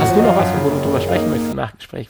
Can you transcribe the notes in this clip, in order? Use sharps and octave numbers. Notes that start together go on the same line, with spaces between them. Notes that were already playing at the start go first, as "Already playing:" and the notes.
Already playing: F#2 F#4 F#5
F3
D#5
F3 F4 F5
F#2
C#3
F#1
F#1
F#1
F5
A#3 D#4 D#5
A#3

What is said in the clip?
hast du noch was, wo du drüber sprechen möchtest im Nachgespräch?